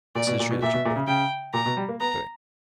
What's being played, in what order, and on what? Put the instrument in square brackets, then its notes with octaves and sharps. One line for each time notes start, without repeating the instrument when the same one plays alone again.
[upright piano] A#2 [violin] D5
[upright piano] B2
A#2
B2
[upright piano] A#2 [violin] E5
[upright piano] B2
A#2
C#3
[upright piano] C#3 [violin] G5
[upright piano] A#2 [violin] A#5
[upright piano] B2
G3
A#3
[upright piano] B3 [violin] A#5